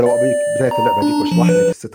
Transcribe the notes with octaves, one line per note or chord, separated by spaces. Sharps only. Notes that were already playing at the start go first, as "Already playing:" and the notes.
D5
A#5
D4
F3
B4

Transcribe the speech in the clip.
لو أبيك بداية اللعبة أجيك وأشرح لك الست